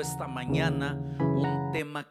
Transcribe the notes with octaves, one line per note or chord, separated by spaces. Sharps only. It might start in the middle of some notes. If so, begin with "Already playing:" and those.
Already playing: D#2 C#3 E3 F#5 A#5
D#2 C#3 E3
F#2 C#3 E3 G#5 B5
F#5 A#5